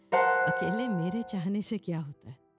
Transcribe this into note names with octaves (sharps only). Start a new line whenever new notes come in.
A#4 C5 F#5 A5 F#6